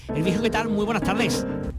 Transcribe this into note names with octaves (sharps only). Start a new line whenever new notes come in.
G#2 A3 B3
D#3 G#3 A#3
G#2
D#3
G#2
D#3
G#2 B3 C#4
D#3 A#3 C4
B3
G2 A#3 C4
D3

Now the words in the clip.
Hervigio, ¿qué tal? Muy buenas tardes.